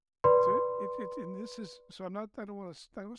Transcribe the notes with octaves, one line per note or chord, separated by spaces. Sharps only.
B4 D5 B5 C6